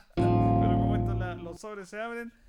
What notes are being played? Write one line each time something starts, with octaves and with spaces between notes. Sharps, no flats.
D#1 A1 F3